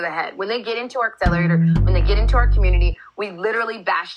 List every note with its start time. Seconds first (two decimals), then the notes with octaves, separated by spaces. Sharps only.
1.26 E3
1.76 G1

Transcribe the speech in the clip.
the head. When they get into our accelerator, when they get into our community, we literally bash